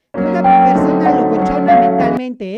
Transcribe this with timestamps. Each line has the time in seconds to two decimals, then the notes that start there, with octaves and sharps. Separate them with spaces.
0.14 F#3 A#3 C#4
0.44 F#3 A#3 C#4 G5
0.75 D3 F#3 A3 C4 D#4
1.06 D3 F#3 A3 C4 D#4 F#5
1.37 F#3 A3 C#4 F#4
1.68 F#3 A3 C#4 F#4 F5
1.99 E3 G#3